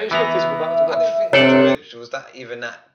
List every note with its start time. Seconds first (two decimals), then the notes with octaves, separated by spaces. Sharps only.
0.11 E3 B3 E5 A#5
1.33 C3 D4 A4 C#5 D5